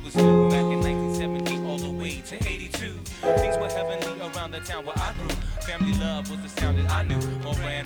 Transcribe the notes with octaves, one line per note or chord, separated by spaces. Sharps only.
F3 G#4 C5
E3 G#4 B4 E5 G5
D1
G3
A#1 F2
C3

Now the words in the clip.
was new. Back in 1970, all the way to 82. Things were heavenly around the town where I grew. Family love was the sound that I knew or ran